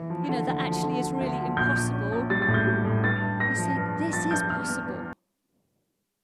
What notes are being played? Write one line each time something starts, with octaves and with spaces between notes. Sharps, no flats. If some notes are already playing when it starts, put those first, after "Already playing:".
Already playing: E3
F3
D3
D2
F3
D3
D2
D2
F3
A#1 G6
A#1
C#4
A#1
G3 A6
A6
A2
G6
G3
A2
G2 A6
G2
G2 A#6
F3
G2
G2
F3 A6
G2 G6
E2 F6
E2
E2